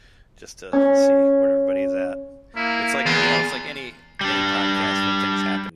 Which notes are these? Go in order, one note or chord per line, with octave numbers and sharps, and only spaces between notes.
C#4
A#3 E4
E2 F4
G3 D4